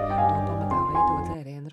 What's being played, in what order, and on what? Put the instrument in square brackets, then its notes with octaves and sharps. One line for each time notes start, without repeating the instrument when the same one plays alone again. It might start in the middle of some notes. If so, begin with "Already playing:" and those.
Already playing: [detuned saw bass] G2 [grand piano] D5 D#5 F5
[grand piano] G5
F5 G#5
[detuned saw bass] F2 [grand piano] C6
[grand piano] G#5 C6